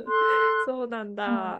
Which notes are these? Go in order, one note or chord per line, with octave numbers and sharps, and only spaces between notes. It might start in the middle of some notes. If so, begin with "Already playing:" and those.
A4 C6 F#6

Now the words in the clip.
そうなんだ。